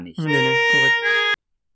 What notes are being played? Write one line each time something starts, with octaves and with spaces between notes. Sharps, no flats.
A#4
G#4